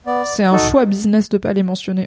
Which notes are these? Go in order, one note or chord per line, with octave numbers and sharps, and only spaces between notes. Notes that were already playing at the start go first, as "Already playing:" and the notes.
B3 D5
D#4 F#4 A4